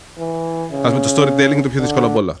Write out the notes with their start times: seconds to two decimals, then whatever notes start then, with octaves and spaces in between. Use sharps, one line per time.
0.18 E3
0.71 C#3
1.79 D3